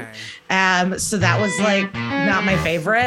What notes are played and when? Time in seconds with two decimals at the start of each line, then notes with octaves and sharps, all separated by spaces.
1.21 A#2
1.39 B4
1.58 G3
1.95 A#2
2.10 C#4
2.33 G#3
2.49 D#2